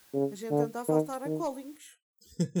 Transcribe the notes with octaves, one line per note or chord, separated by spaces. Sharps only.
C#3
D3
D#3
D#3